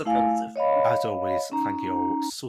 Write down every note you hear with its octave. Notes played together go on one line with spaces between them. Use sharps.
A3 E4 F5 G#5
C#5 D#5 F5 B5
C#4 D#4 A#5